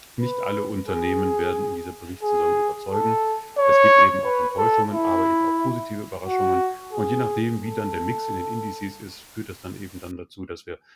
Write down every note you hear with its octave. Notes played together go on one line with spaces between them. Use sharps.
B4
G#4
G#4
A4
C#5
B4
A4
E4
F#4
G#4
A4